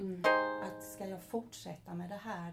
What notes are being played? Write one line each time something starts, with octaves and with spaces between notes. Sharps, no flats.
G#3 D#4 G4 C5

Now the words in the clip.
Mm. Att ska jag fortsätta med det här?